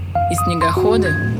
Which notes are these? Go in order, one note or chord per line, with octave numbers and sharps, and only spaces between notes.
F5
D#6
C6
F#4
G#6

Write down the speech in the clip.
и снегоходы